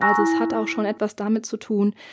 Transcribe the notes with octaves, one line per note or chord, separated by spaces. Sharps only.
G#5 A#5 C#6 E6 F#6 A#6
E4